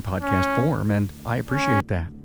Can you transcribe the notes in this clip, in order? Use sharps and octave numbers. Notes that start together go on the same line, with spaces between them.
C#4
C#4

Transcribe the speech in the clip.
podcast form, and I appreciate that.